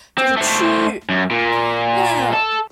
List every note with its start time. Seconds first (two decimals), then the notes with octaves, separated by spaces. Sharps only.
0.18 C4
0.37 A3 C5
1.09 F#2
1.31 A#2
2.33 A4